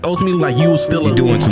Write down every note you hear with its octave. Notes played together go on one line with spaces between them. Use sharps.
C#6
F#4
D5
D#3
F3
G#1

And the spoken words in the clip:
ultimately like you were still a doing too